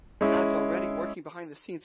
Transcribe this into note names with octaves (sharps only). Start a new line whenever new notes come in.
G#3 C#4 E4